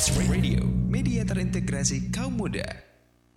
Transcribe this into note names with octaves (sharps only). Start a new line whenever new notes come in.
F1 B1